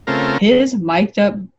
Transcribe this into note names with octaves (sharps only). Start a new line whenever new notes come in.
C#3 A3 C4 F4 A#4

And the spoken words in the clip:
His mic'd up